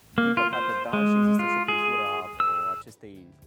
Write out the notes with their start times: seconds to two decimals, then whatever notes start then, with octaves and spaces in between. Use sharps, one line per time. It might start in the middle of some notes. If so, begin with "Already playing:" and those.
0.18 A#3
0.37 F4
0.53 C5
0.93 G#3
1.39 F4
1.68 G#4
2.40 E6